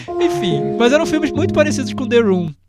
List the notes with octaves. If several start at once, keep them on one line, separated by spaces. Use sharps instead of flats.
F4
G#3
F4
G#2